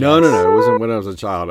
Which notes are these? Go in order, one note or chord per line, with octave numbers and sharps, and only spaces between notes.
B4
A4
A4
B4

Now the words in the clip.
No, no, no. It wasn't when I was a child.